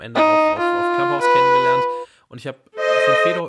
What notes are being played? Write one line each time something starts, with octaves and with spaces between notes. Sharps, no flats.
D#4
F4
B4
A4 C5 D#5